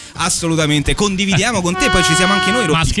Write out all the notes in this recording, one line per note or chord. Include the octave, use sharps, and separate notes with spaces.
F#4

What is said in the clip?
assolutamente condividiamo con te, poi ci siamo anche noi rotti